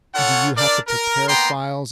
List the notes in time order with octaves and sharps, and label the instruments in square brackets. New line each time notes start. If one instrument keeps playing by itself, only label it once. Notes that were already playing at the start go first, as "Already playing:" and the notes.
[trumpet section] C#4 F4 A4 C#5 F#5
D4 A#4 D5
A#4
A#3 B3 G5 A#5 C6